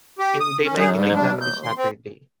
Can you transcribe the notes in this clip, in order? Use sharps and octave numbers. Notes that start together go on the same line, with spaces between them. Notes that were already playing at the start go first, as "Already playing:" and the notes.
G4
D#6
C#4
G#4
G#2
D4
G6
C6
C4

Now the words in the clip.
Yung day may Ah. namin is Saturday.